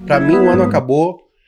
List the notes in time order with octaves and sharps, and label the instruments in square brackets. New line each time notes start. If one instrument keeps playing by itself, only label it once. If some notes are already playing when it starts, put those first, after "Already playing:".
Already playing: [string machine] F#3 A#3
[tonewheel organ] E4
B3
G#2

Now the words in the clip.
Pra mim, o ano acabou.